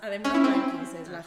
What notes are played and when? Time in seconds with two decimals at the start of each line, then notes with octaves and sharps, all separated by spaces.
0.24 C#4
0.34 E4
0.44 C4